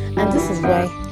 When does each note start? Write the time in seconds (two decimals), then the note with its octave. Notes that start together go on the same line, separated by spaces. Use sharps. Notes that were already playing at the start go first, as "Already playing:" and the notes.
0.17 G3
0.35 E3
0.63 F#2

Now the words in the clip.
and this is why